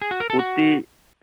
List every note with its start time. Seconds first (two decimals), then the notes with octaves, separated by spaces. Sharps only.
0.02 G#4
0.11 F#4
0.20 A#4
0.30 A4
0.39 F#4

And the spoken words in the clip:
うって、